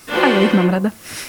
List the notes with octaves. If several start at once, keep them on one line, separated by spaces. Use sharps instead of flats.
F3 D4 F#4 B4 C5 G5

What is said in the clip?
A ja ich mám rada,